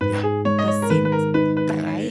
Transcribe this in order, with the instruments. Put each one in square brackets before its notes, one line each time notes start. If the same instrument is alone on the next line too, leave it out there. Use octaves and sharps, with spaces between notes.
[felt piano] G#2 [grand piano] B4
[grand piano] G#4
[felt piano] G#3 [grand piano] C#5
[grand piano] D#5
C#5
A#4
[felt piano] D#3 [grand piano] B4
[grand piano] B4
A#4
[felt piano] D#4 [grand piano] B4
[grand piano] B4